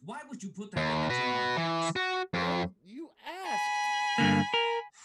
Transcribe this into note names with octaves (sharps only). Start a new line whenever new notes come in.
D#2
F#4 B4
E3
F#4
F2
G#5 B5
G2 D3 A#3
A#4